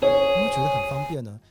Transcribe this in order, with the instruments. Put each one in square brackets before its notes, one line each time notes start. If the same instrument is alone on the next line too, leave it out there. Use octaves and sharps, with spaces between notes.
[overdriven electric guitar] G#4 [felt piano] C#5